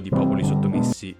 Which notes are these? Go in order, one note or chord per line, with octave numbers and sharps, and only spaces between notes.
C3 E3 G3 C4
G2 D3 G3
B2 G#3 B3 D4